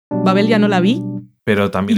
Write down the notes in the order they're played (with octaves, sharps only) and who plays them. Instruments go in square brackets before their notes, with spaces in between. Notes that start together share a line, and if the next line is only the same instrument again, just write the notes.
[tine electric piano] B2 F#3 G3 D4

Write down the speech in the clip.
Babel ya no la vi, Pero también.